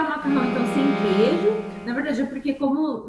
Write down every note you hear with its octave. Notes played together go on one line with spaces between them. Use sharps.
F3 G3 G#3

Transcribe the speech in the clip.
o macarrão, então, sem queijo. Na verdade, é porque como,